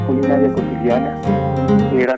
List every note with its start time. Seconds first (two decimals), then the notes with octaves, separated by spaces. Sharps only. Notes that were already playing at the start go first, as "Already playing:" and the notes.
Already playing: G#2 F3 G#3
0.23 C4
0.57 D#2 D#3 G3 A#3
0.90 A#3
1.23 F2 C#3 G3
1.56 C4
1.68 G#3
1.79 A#3